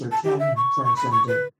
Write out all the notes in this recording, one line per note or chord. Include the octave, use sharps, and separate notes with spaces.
A5
G4
E5
C#6
C#6
B5
C#6
B4